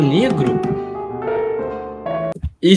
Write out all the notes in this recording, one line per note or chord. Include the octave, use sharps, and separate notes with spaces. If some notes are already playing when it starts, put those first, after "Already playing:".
Already playing: F3 G3 E4 G4 G#4
D2 G4
F#4
B2 G4
G#4
B2
A4
A#4
D2 C5
E3 C#5